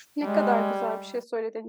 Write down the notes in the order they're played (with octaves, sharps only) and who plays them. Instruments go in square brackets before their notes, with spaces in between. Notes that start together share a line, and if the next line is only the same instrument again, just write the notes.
[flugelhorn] G3 [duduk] G#3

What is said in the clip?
Ne kadar güzel bir şey söyledin.